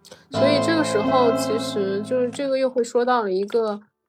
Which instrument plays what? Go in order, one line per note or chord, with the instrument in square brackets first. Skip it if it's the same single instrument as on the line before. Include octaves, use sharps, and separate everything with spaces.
[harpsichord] A1 E4 F4 [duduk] C#4 [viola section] C5
[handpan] C4 E5